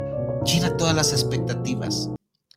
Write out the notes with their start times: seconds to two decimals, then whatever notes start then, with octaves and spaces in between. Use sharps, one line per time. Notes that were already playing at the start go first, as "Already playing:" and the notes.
Already playing: C#2 C#5
0.12 D5
0.17 B2
0.29 C#5
0.41 C#2
0.55 A4
0.65 F#3 A#4
0.89 C#2
1.01 A4
1.14 B2
1.37 F3
1.61 G#3
1.85 B1